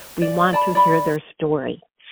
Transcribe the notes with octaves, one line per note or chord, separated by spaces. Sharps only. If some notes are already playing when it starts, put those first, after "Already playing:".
D5
D5 A5 B5
D5 B5